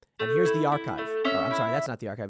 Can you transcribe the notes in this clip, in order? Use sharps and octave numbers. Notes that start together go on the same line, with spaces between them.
A3
E4
E4
A3
C#4 E5
E4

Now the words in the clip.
And here's the archive. Or I'm sorry, that's not the archive.